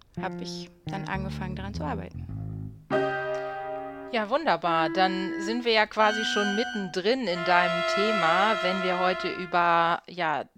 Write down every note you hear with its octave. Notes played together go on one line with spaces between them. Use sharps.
F3
D#3
D2
D1
E2
F1
G#1
C#3 G4 D#5 G6
E4
B3 F#5 F#6 G6
F4 E5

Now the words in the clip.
habe ich dann angefangen, daran zu arbeiten. Ja, wunderbar. Dann sind wir ja quasi schon mittendrin in deinem Thema, wenn wir heute über, ja,